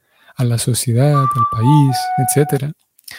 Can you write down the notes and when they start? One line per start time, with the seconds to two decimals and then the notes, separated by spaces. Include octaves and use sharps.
1.14 D6
1.62 A5
1.89 F#5